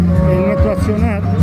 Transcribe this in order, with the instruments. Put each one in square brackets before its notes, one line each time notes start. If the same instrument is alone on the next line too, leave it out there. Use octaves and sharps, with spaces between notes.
[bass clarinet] F#3 [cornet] C#5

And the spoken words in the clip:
nuestro accionar